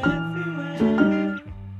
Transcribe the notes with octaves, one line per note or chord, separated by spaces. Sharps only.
E3 F6
D2 A3
G3 D#4 F6